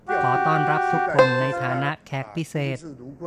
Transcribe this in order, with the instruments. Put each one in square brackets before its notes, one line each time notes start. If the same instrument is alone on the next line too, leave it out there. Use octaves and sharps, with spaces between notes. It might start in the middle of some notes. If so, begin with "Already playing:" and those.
[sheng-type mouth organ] F#4 G4
[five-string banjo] C5 [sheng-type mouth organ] A5
[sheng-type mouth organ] F4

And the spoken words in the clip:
ขอต้อนรับทุกคนในฐานะแขกพิเศษ